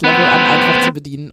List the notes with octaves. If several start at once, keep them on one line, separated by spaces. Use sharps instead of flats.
B3 C4